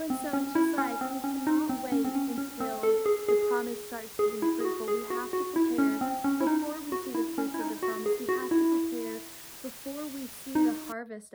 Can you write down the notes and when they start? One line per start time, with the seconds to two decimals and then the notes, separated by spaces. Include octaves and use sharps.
0.10 C4
0.33 C#4
0.55 E4
0.78 C#4
1.01 C4
1.24 C#4
1.47 D#4
1.69 C4
1.92 C#4
2.05 C4
2.15 C#4
2.38 C#4
2.60 C4
2.83 A4
3.06 G#4
3.29 G#4
4.19 G#4
4.42 E4
4.60 G#4
4.65 F#4
4.88 G#4
5.10 F#4
5.33 F#4
5.56 E4
5.78 C#4
6.01 C4
6.24 C#4
6.40 E4
6.47 D#4
6.92 F#4
7.15 E4
7.38 C#4
7.54 E4
7.60 D#4
7.83 F#4
8.06 G#4
8.29 F#4
8.51 E4
10.55 D#4